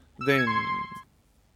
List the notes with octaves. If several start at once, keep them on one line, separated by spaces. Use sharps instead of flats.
E6
C#7
G#6
C6